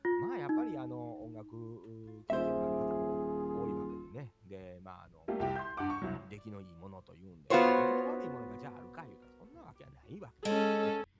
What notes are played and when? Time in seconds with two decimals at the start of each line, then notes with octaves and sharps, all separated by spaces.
0.05 F4
0.49 D#4
2.30 D#1 F4 G#4 C5 E5
5.28 G3 A3 A#3 G4
5.40 C2 G4 G5
5.56 C6 G6
5.77 G2 F#5 D6
5.90 C#6
6.02 C2 F#3
7.50 B3 F4 F#4 C5 C#5
10.45 G#3 C#4 A4